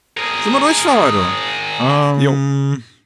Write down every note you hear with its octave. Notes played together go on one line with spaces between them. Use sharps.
G#4 A#4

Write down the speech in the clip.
Sind wir durch für heute. Ähm,